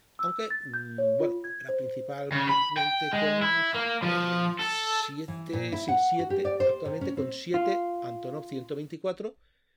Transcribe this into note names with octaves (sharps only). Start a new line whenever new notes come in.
E6
A6
G6
C#5
F4
G#6
C5
C#3
B5
G5
G#3
E4
A#3
F3
A4
E3
A#2
E4
F#5
F#4
G4
D5
C5
C3
C#4
C4
F4